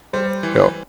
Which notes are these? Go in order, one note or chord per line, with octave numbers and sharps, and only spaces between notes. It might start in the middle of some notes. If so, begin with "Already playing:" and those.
G3 C5
E3